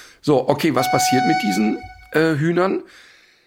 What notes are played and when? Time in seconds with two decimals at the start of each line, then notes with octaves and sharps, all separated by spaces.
0.76 F#5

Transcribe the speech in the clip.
So, okay, was passiert mit diesen äh, Hühnern?